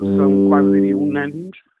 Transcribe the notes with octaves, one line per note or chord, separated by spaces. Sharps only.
G2